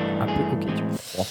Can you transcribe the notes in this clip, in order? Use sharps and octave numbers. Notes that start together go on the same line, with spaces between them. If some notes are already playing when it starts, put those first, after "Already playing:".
Already playing: G2 E3 A3 D4
G#4
A2 E3 G#3 C4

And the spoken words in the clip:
un peu ok, tu vois.